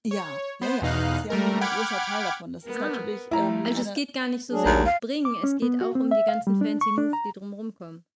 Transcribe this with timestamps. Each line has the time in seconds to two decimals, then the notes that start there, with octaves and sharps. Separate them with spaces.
0.11 C#5
0.61 B3 C5
0.82 E2 B2 D#4 F5 F#6
1.30 G3 A3 A#4
1.61 F#5 G5 B5 D6 F6 G#6
2.63 B3 A#4
3.31 F3 G3 A3 E4 A#5
4.51 F#3 D4 G#4
4.65 A#1 D#2
4.85 F5
5.25 D6
5.44 C#4
5.62 B3
5.81 F#4
5.95 C4
6.11 E5
6.28 F5
6.47 G3
6.61 D4
6.81 C#6
6.98 D4
7.13 A#5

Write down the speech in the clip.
Ja, ja, ja, das ist ja ein, ein großer Teil davon. Das ist ah, natürlich. Ähm, also es geht gar nicht so sehr ums Bringen, es geht auch um die ganzen fancy Moves, die drumherum kommen.